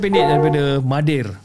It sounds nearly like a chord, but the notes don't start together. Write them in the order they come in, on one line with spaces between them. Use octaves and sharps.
A5 A#4 F#4 F5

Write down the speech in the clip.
pendek daripada Madir,